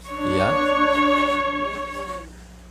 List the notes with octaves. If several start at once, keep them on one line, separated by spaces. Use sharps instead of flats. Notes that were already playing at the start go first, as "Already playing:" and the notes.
D4 C#5